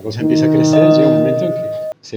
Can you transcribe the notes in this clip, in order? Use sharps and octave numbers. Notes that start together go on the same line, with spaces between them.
D#3
D#5